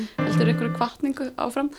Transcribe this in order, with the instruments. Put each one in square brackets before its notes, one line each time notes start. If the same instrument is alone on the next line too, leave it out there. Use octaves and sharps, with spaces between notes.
[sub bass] D#3 [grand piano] C4 D4
[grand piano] D4
[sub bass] E3